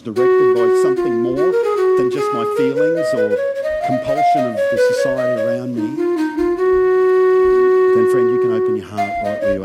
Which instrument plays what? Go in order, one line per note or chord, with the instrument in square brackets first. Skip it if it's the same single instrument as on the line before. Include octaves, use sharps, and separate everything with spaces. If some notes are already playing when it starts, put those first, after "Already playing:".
[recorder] F#4
F#4
F4
F#4
A#4
G#4
F#4
F#4
G#4
A#4
B4
D#5
B4
B4
C#5
C#5
D#5
F5
D#5
D#5
F5
D#5
C#5
B4
C#5
D#5
C#5
D#4
F4
D#4
F4
F#4
F5
D#5
C#5